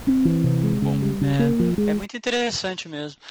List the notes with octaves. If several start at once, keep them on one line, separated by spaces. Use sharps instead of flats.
C4
E3
C3
G#3
C#3
G3
C#3
A#3
F3
G#3